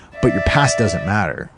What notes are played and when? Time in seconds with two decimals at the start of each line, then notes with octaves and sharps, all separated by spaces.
0.17 D5 E5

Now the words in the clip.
But your past doesn't matter.